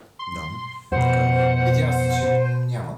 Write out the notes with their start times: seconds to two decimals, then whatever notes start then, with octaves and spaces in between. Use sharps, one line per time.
0.19 C6
0.92 F2 B2 C5 F#5